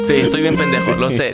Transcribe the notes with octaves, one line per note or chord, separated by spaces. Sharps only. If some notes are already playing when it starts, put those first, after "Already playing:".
Already playing: G#3 A#4
C#4
F3 C5